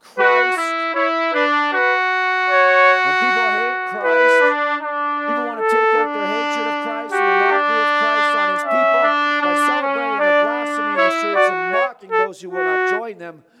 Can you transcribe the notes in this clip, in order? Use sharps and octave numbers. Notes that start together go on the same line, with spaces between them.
F#4 B4
E4
E4 C#5
D4 B4
F#4 B4
C#5
E4 B4
D4
D4
A4
D4
F#4 G4
D4
C#4 E5
D4
D4
C#4
D4 D5
E4 C#5
F#4 D5
C#5
A4
F#4